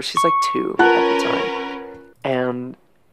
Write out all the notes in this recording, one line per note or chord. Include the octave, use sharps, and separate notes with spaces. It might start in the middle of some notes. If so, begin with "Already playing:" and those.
C#6
C#4 F4 A#4 B4 F#5 A5 F#6